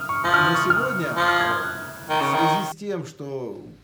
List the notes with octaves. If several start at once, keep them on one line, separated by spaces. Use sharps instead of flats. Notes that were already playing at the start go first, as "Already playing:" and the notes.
Already playing: D#6 F6
C#6
F3 D#6
F6
D#6
C#6
F6
F3 D#6
F6
G#6
G#6
F#6
D#3
C#3
D#3